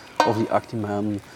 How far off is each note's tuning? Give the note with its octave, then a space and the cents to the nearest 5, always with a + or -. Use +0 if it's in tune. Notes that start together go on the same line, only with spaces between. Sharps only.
D#4 -15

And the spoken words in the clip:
of die 18 maanden